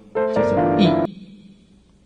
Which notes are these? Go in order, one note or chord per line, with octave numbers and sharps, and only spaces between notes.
A3 A4 C5
G1 A#4 D5
E3 D4 F4
D4
G2
E4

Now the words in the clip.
叫做意。